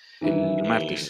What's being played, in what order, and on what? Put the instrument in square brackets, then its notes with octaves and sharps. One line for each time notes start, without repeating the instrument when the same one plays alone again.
[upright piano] D#3 E3 E4 B4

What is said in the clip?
El martes.